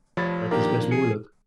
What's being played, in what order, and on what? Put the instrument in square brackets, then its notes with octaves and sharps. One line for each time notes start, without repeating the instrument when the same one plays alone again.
[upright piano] F1 [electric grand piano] F3 [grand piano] C#5 B5 A6
[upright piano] D#3 [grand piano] A#3 D4 A#4 [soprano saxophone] G4
[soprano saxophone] G#4 [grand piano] C#7